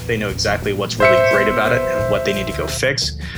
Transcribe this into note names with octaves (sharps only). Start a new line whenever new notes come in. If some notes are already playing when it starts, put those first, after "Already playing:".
C5 E5 C#7